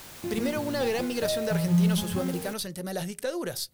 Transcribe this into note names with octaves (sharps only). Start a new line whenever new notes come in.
F4
A#3
A#2
G5
F4
D#5
E3
F3
G#3
C4
A#4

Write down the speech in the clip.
primero hubo una gran migración de argentinos o sudamericanos en el tema de las dictaduras,